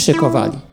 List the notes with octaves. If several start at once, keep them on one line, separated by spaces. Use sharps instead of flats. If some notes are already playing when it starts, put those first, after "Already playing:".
E4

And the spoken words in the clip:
szykowali.